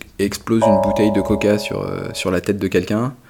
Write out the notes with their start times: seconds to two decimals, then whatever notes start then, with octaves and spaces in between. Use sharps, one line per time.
0.61 C#5 D5 E5 G#5 A#5 B5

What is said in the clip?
explose une bouteille de coca sur, euh, sur la tête de quelqu'un.